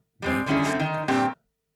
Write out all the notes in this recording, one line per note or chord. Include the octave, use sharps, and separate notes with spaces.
G3 G#3 C4
D3 D#3 G3 C#4 E4 G#4
F#2 A3 C4
D#3 D#4
G2 A#2 C4 G4